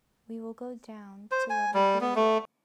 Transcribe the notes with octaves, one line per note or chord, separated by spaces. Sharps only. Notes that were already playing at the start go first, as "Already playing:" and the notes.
C5
G#5
G3
B3
A3